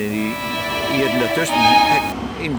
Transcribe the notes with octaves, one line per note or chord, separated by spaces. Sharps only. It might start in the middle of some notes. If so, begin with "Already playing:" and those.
E4 D5
D#4 G#5